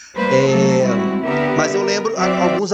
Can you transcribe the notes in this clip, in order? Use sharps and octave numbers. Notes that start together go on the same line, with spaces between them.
G3 A#3 B4 C5
F#3 A3 A#3 A4
G3 G#3 C4 E4 F#4
D3 B3 G4 A#4 E5
B3 A#4
F#3 C4 F#4 D5 E5 F5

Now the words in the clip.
É, mas eu lembro, alguns